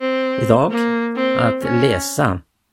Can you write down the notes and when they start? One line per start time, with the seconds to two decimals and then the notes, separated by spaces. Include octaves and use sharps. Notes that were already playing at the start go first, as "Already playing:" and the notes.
Already playing: C4
0.71 A#3
1.16 C4
1.62 C#4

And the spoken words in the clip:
idag att läsa